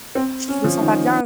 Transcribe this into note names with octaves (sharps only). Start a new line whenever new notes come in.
C4
C#4
F3
D#3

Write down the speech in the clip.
je le sens pas bien.